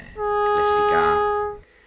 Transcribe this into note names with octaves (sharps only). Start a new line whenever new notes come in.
G#4